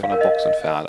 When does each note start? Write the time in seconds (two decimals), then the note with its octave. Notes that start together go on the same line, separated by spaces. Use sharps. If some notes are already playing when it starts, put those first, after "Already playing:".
0.03 F5
0.12 A#4
0.21 D#5